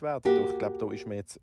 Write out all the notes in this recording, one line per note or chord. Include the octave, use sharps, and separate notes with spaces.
A#3 F#4 G4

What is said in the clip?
werden. Doch ich glaube, da ist man jetzt